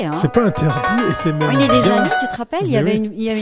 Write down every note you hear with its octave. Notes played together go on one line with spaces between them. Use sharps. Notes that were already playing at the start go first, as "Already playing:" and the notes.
Already playing: C#3
B3
D#3
B3
F#4
B3
F#4
D#4 G#4
D#4
F#3 B4
C#5
C#4
D#5
F#3 D#5
F#5
F#3
F#5